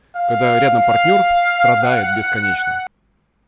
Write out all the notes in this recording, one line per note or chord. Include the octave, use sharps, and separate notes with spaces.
F5
F#5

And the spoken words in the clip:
Когда рядом партнер страдает бесконечно.